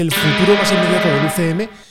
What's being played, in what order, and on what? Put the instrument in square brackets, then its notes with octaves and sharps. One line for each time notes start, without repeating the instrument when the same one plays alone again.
[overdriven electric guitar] G3 G#3